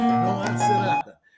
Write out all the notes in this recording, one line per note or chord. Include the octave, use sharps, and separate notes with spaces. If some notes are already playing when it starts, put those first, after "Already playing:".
Already playing: A#3 F#5
A#2
D4
A#2
A#2 G#5
D4
G#5